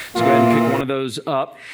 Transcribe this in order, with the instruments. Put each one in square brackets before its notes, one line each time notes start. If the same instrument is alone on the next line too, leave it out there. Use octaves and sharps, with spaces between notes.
[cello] A#2 E3 [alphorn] A#3 [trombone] F4